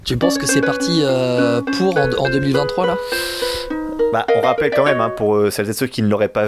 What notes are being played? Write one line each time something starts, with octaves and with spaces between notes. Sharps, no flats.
C#4 D5
C#5
C#4 C5
B4 C#5
C#4
F4
C#4 B4
C#4 C5
A4 B4 C#5
F4 C5
G#4 B4
B4
F4 C5
B4
D#4
A#4
A#4 D#5 F5
D#5 F5
A#4
D5 E5
F#4 C#5 D#5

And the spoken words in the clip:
Tu penses que c'est parti euh, pour en 2023 là? Bah, on rappelle quand même, hein, pour euh, celles et ceux qui ne l'auraient pas